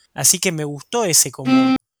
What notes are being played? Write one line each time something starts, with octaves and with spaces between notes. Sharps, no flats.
C4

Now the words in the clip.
Así que me gustó ese como